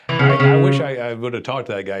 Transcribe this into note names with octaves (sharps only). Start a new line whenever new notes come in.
E3
C#3
C#4
C#3